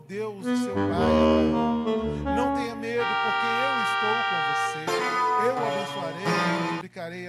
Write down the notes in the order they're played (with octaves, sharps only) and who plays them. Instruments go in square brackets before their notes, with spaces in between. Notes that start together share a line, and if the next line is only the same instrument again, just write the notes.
[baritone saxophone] B3
G2
D#2
A#3
A3
D2
C#4
[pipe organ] G4 A#4
[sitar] C4 F4 A4
B3
C#3
E2 E3 F3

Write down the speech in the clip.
Deus de seu pai Abraão. Não tenha medo, porque eu estou com você. Eu o abençoarei e multiplicarei